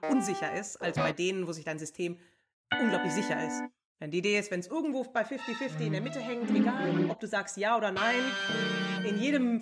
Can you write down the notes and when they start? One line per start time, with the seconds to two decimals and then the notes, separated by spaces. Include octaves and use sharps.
0.03 D#3
0.15 G4
0.80 C#2
0.97 D#2 E3 B3 D#4 C#5 D#6
2.72 B3 D4 F#5
5.34 A5 A#5 E6 A#6
5.66 D#3
6.01 E5
6.39 G#3 A3 C4 D4
6.73 E3 F#3 G3 D4 F4 F#4
7.97 G3 D#6 G6
8.49 D#3 F#3 A3 A#4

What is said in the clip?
unsicher ist, als bei denen, wo sich dein System unglaublich sicher ist. Denn die Idee ist, wenn es irgendwo bei 50-50 in der Mitte hängt, egal ob du sagst ja oder nein, in jedem